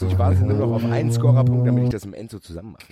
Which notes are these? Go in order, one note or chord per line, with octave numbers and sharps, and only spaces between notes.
F#2
F#2
G#2
A#2
A#2
A#2
B2